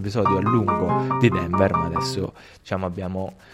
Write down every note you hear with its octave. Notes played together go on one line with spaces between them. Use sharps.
C3 A#5 D6
F3 C6 D#6
G#3 A#5 D6
C3 G#5 C6
C3 A#5 D6
F3 C6 D#6
G#3 A#5 D6
C3 A#5 D6
C3 A#5 D6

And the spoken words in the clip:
episodio a lungo di Denver, ma adesso diciamo abbiamo